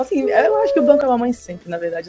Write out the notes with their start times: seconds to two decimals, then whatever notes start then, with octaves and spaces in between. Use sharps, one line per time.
0.22 G#4
0.36 A4
0.50 C#5
0.80 D5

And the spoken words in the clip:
Assim, eu acho que o banco é uma mãe sempre, na verdade.